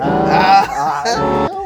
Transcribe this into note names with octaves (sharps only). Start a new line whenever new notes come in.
D2 C#3 E3 G3
D2 C#3 F#3 A4